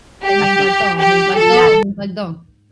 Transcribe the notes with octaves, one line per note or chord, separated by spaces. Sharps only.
G4
G4
A4